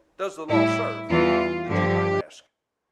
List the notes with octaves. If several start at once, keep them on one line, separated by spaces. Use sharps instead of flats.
A2 G3 E4
E2 E3 G3 F4
G2 D3 F3 G4